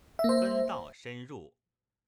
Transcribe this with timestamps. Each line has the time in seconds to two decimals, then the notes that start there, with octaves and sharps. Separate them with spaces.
0.19 E5
0.24 A#3
0.29 C5